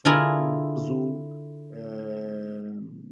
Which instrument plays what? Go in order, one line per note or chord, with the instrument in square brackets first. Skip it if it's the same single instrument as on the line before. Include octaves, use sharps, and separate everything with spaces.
[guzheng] D3 E4 F4 G#4 A#4